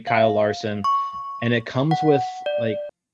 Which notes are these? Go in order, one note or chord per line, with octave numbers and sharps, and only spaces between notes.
F5
C#6
F#5
D5